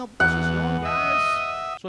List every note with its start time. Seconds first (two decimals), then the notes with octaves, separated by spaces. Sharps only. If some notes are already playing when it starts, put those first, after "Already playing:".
0.20 E2 F#5
0.85 D#5 E5